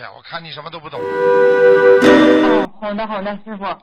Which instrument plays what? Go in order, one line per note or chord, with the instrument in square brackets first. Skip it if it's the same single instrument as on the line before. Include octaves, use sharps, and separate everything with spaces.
[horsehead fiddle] G4 B4
[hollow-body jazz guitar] C4 D#4 D5